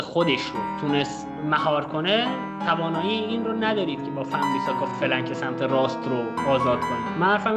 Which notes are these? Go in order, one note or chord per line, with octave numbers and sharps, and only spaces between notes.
D#2 B5
G3 A#5
D#2 G#5
C#3
D#3 C#6
D#3
G3 B5
G3 G#5
G2 A#5
E3
C#3
C#3
G3 A#5
B5
A#5
B2 A#5
E3
E3
A#3
A#3
E2 B5
C#6
E1
B5
G3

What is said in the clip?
خودش رو تونست مهار کنه توانایی این رو ندارید که با ونبیساکا flank سمت راست رو آزاد کنید. من حرفم